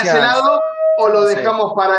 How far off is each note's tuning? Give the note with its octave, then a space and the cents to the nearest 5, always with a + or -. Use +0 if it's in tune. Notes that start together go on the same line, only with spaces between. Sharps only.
D#5 +35